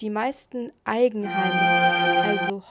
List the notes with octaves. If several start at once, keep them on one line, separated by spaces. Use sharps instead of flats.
F3 G5